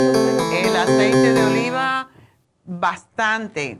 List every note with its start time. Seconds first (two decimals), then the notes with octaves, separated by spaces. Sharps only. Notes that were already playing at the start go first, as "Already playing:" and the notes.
Already playing: C3
0.14 A3
0.39 E3
0.64 A3
0.87 C3
1.12 C3
1.36 E3